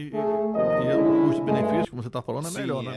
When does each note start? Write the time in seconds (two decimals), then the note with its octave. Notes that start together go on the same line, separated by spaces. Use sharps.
0.13 A3 G#4
0.54 D#2 C3 F3 A#4 D#5
0.93 D3 G#3 C#4 E4
1.46 G2 G#3 A3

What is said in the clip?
E, e o custo-benefício, como você está falando, é Sim, melhor, né?